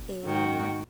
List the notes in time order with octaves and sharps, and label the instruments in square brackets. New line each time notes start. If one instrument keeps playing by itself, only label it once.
[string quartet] G#2 D#3 F#4 G5